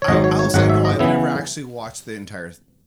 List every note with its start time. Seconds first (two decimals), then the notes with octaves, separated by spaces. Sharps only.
0.02 C#5
0.08 G#1 G#2 F#3 D#5
0.24 C#5
0.39 C#5
0.54 G#1 G#2 F#3 F#5
0.69 E5
0.85 D#5
0.99 C#3 E3 B3 E5